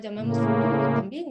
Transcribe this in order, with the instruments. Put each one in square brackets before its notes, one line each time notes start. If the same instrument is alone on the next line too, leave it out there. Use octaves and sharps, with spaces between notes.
[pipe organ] A2 C#3 A#3